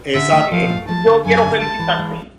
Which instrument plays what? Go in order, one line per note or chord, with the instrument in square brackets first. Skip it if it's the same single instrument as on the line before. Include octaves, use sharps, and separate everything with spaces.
[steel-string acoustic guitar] D3 [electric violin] E5
[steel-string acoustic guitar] A3
[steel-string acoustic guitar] F3 [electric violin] F5
[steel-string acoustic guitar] A3
[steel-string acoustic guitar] F3 [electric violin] A5
[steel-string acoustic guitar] D3
[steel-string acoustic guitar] F#2 [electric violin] G#5
[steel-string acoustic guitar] D3
[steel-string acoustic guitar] G#3 [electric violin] A5
[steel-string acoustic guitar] E3
G#3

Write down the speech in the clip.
Exacto. Eh, yo quiero felicitarte.